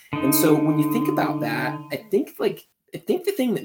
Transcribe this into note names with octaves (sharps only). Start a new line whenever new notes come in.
D3 D#4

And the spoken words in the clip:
And so when you think about that, I think like I think the thing that